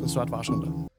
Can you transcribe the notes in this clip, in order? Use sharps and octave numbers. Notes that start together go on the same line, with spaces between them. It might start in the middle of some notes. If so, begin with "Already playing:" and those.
Already playing: D#2 C#3 E3
D#2 C#3 E3 C#6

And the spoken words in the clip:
Und Strahd war schon dran.